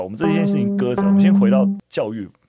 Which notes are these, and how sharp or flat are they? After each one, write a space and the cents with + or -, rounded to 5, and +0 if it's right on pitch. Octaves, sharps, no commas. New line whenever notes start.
G3 +35
G3 +15